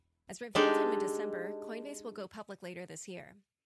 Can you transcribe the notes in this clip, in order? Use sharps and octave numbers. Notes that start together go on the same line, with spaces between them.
G#3 D4 D#4 G4 A4